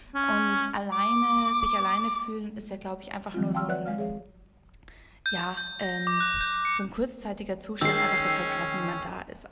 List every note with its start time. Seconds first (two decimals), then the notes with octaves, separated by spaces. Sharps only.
0.15 C#4
0.93 D6
3.34 D#3 F3 F#3 G#3 C4 F4
3.54 F5 G5 A5 C6 E6 F6
3.69 B4 C#5 D5 E5 F#5 F#6
3.86 G#3 F5 F6
3.98 G#4 C#5 E5 F5
5.26 G6
5.57 G6
5.83 A#6
6.07 D6
6.20 F#6
6.41 G6
6.65 C#7
7.81 D#3 G#3 C#4 E6 C7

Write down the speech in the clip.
Und alleine, sich alleine fühlen, ist ja, glaube ich, einfach nur so ein, ja, ähm, so ein kurzzeitiger Zustand, einfach, dass halt gerade niemand da ist.